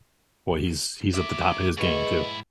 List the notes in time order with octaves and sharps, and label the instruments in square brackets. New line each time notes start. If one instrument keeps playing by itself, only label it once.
[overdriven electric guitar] F#4 E5 [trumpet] D6
[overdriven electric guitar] G#2 E4 [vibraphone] G#4 B4 D#5 [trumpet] C#6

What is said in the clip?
Well, he's he's at the top of his game too.